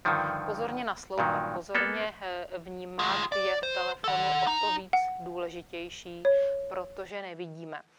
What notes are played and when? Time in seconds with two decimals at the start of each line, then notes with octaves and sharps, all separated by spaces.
0.05 G2 D3 D#3 F3
1.18 G2 A#2 D#3 F#3
1.75 A#3 B3 A4
2.99 F4 G#4
3.32 D5
3.63 C5
4.04 A4 F#5
4.47 D#4
4.93 F#5
6.25 C#5